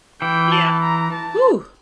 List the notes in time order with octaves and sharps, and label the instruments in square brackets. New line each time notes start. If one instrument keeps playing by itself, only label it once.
[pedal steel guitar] E3 [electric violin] G5
[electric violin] A5
A#5
A5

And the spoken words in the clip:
Yeah. Whew,